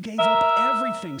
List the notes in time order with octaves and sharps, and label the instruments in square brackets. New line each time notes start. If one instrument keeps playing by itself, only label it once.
[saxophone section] A#4 E5